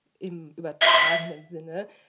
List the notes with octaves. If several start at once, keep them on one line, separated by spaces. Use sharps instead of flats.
E5
C6
E5